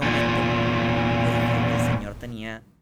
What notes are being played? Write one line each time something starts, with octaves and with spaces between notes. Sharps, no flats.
E2 A#2